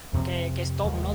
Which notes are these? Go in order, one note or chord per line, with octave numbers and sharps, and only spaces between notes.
F2 C3 F3 C4
F1 D#2 D#3 G#3